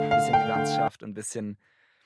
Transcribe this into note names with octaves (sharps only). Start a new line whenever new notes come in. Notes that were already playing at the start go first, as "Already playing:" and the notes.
Already playing: D3 A3 F5
F5
G5
D3 A3